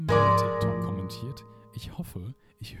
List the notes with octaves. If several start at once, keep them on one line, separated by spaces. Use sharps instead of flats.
G#2 F3 G#3 A#4 D5
A2 F3